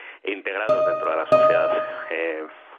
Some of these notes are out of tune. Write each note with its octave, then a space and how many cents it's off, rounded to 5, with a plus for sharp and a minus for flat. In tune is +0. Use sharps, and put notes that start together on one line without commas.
D#5 +0
D#5 -5